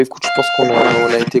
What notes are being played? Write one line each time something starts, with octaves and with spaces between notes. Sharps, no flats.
F5